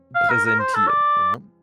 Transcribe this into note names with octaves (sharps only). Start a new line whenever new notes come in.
F5
A#4
A#4
C5
A4
D5